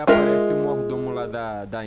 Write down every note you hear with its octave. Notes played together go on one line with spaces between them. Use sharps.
G#3 F4 A#4 E5